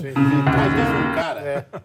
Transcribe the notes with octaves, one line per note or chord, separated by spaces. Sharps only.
C#3
D#2
A#3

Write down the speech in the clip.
Beatles, Aí teve assim. um cara, é.